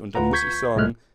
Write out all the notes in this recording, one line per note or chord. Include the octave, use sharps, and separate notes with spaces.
D2 F4 B4 F#5 A#5
C#6 G6 G#6 B6
C2 A2 G#3 A3 F6 F#6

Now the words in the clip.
Und dann muss ich sagen,